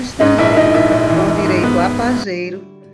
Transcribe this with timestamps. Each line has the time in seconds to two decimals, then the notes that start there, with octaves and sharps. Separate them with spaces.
0.20 G#2 D#4
0.38 A#1 E4
0.57 A#1 D#4
0.74 A#1 E4
0.91 A#1
1.10 E3
1.28 A#1
1.45 G#2
1.63 B3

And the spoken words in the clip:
estrangeiro, com direito a pajeiro,